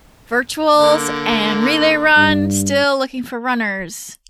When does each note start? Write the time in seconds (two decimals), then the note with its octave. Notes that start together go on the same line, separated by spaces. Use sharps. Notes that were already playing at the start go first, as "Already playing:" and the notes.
0.74 D3 A#3
2.17 G2